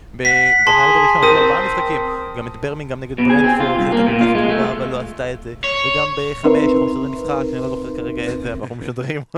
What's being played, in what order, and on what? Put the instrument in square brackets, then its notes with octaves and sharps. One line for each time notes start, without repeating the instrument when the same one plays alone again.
[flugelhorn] F#5 [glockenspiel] B6
[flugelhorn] G#4 [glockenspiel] A5 C6
[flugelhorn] C4 [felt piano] A#4 D#7 [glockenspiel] D#6
[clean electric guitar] B2
G#4
C4
F4
C2
A#3
A#2
F4
G#3
A3
[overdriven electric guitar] C#5
[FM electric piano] C4 D#4 A#4 B4 E5 C6